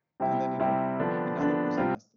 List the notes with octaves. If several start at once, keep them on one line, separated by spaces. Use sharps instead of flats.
C3 G3 C4 E4
C3 G3 C4 E4
D3 F3 B3 D4
D3 F3 B3 D4
C3 G3 C4 F4